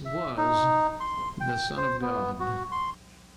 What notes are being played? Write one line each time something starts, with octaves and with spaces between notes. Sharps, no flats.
E5
D#4
C6
G5
C5
B3
F#4
C6